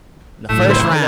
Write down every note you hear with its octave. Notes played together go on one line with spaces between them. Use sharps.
A2 F#3 A3
E4 C5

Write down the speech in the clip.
in the first I know.